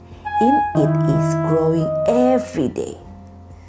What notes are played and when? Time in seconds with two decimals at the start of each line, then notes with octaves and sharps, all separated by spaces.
0.26 G#5
0.75 D#3 E4
1.78 D#5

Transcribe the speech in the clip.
In it is growing every day.